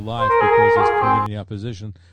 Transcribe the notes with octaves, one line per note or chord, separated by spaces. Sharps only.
C5
A#4
G#4
A#4
F4
G#4
C4